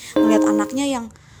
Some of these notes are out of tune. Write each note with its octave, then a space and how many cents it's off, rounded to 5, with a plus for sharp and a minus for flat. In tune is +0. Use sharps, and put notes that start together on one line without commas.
D#4 +0 G#4 +0 C5 +20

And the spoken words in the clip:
ngelihat anaknya yang